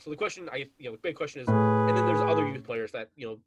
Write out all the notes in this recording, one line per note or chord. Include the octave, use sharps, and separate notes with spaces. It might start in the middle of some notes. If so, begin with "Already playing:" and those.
A2 G#4 B4